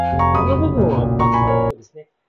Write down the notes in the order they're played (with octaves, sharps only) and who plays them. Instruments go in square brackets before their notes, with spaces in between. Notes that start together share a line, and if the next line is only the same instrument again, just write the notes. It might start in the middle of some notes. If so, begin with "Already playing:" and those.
Already playing: [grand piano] F2 F5 G#5
F1
A#5 C#6
F#2 B5 D#6
F#1
A#2
B1
A#2 A#5 C#6
G#5 B5
A#1
A#4 C#5